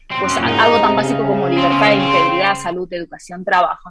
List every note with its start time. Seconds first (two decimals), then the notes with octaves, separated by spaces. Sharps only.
0.12 C4
0.20 F#2
0.30 C#4
0.38 A#2
0.48 G#2 D#4
0.76 C3
0.96 C3
1.02 C#3
1.24 C3
1.30 C#3
1.57 C4
1.71 C#4
1.85 C4
1.99 C4